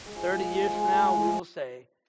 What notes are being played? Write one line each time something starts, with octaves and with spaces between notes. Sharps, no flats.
G#3
F3
F3
G#3
F3
G#3
A3
G#3
A3